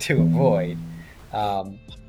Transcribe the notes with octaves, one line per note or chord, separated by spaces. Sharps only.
E3 B3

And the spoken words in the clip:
to avoid. Um,